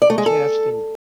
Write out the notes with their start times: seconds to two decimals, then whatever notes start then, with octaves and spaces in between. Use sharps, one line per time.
0.02 D5
0.10 A3
0.18 G#3
0.26 A4